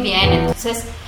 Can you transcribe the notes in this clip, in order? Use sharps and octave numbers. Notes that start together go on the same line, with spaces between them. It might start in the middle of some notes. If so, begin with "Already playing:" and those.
E2